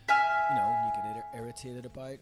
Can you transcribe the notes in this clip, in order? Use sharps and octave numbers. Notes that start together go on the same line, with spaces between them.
E5 G#5 F6